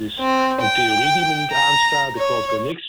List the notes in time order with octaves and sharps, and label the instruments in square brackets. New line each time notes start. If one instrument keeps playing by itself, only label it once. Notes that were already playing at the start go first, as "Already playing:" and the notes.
[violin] C4
G5
A#5
C#5